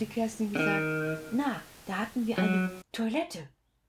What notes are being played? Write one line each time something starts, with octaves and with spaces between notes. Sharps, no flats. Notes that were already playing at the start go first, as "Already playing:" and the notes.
D3
D#3
F#3